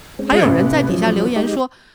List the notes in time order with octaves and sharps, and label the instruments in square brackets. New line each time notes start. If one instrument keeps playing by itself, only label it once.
[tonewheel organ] G#3 C4 C#4
[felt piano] A1 [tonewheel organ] C3 B4
[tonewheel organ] F3 F#3
G#3 D#4 G4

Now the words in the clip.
还有人在底下留言说